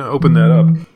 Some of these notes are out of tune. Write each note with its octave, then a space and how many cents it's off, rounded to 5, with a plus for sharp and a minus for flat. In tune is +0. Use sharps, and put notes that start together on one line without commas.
E3 -20